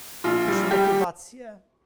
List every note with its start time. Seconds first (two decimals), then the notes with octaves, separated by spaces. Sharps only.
0.24 A#1 F4
0.48 G3
0.71 G3 G4